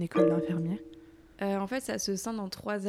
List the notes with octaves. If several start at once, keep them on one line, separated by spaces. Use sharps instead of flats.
D#4 E4 A#4 C#5 D5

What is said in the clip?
école d'infirmière? Euh, en fait, ça se scinde en trois